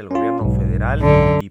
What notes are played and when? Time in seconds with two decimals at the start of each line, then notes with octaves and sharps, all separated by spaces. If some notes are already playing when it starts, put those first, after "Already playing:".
0.11 C#4 F4
0.41 B1 G#2
0.99 F#2 D3